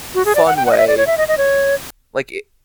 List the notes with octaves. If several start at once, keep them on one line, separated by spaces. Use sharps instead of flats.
F#4
G#4
D5
F#5
G5
F#5
D#5
E5
D5
C#5
E5
D#5
D#5
C#5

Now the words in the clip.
fun way. Like it,